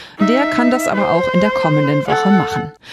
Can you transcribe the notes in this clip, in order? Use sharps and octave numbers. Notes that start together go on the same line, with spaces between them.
D#4 E5
C5
A4 F#5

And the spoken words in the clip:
der kann das aber auch in der kommenden Woche machen.